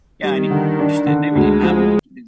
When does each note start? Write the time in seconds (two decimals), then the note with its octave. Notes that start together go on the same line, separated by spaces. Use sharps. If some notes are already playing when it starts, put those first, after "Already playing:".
0.23 D#3 G3
0.50 D3
0.79 D4
1.06 D3
1.34 D2 G#3
1.63 F3